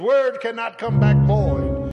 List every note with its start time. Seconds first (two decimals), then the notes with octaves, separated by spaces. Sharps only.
0.87 C#2 A#2 C#3
1.36 F1 C2 C#4